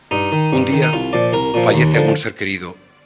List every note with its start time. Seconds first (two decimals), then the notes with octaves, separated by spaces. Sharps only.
0.11 G2 D#4
0.32 D#3
0.53 G2
0.73 D#3
0.82 D#4
0.93 C2 F4
1.13 A#2 F3 D5
1.33 C2 A#4
1.54 A#2 F3
1.74 D#2
1.94 D3 F3